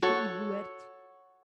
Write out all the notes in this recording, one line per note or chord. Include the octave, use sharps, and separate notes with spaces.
F#4 A4 C#5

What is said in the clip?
vir U woord.